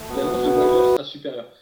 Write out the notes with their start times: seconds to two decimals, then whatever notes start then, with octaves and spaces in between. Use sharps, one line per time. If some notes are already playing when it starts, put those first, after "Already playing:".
Already playing: A3
0.10 B2
0.26 A3
0.42 B2
0.58 E4
0.74 B4